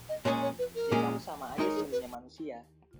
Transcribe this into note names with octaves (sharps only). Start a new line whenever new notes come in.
D#5
A#2 G#3 C#4 G#4 C#5
C#5
B4
A#4
A#2 G#3 C#4 G#4
G#3 D#4 F#4 A#4 C#5
G#4
B4